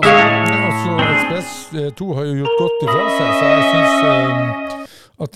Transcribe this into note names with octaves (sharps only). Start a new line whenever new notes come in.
G#3 G#4 C#5 E5 F5
A2
C4 D4 G#4
A#4 A#5 F7
C#4 D#5 E5 B5 D#6 A#6